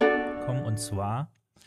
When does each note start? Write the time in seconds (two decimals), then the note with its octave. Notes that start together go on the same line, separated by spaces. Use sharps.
0.01 D4 F#4 A4 D5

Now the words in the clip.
kommen, und zwar,